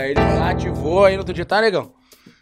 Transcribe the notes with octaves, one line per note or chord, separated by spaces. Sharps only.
B1 E2 A3 G4